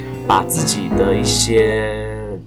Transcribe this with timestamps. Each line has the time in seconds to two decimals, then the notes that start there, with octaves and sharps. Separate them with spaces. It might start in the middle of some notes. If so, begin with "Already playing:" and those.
Already playing: C3
0.24 F3 B3
0.58 A1
0.91 G#2 G#3 B3 F4
1.23 E2
1.56 G#3